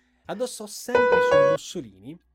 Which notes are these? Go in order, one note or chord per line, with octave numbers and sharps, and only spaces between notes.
B4
B4
C#5